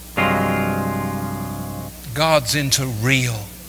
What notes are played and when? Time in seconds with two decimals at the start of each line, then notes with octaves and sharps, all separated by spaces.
0.17 G2 C3 F3 F#3 G#3 F4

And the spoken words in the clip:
God's into real.